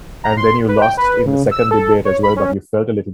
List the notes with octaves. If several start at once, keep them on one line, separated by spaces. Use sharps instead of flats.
A#5
C6
B4
G5
B4
C#3
E6
A4
C#5
B5
C#4